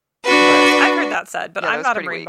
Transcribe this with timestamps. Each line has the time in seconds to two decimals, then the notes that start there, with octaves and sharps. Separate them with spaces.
0.24 D4 F#4 B4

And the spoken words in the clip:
But I've heard that said, but Yeah, I'm not a marine weak.